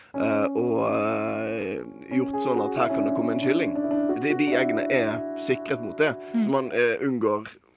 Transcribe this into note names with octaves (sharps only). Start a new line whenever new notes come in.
C#4
C#4
G#4
F#4
E4
C#4
D4
E4
D4
D4
E4
D4
F#4
F#4
D4
E4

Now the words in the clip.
uh, og uh, gjort sånn at her kan det komme en kylling. De, de eggene er sikret mot det, Mm. så man uh, unngår